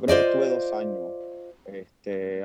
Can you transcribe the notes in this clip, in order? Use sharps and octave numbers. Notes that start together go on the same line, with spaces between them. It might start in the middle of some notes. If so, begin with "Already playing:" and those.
F4 C5 D5 D#5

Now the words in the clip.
creo que estuve dos años este,